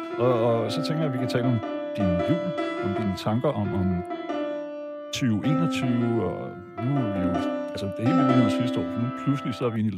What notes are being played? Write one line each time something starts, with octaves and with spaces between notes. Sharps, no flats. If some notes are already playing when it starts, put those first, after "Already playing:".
Already playing: E4
F4
F4
E4
D4
C4
C4
D4
E4
D4
D4
E4
E4
F4
E4
F4
E4
F4
E4
D4
C4
E4
F4
E4
D4
C4
D4
C4
D4
E4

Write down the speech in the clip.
Og, og så tænker jeg, at vi kan tale om din jul, om dine tanker om, om 2021, og nu er vi jo, altså det hele lige noget sidste år, for nu pludselig så er vi inde i